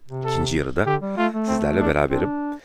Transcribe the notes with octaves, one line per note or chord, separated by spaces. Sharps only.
C3
A4
D3 G4
G3
A3 F4
A3
C4
D4
C4 D4